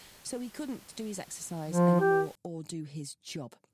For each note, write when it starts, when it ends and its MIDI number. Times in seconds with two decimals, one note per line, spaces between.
1.68 2.00 53
2.00 2.21 67